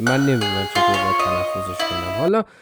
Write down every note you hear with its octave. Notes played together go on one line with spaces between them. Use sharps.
F#6
G#4
F4
C#5
D#5
E4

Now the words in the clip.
من نمی‌دونم چطور باید تلفظش کنم. حالا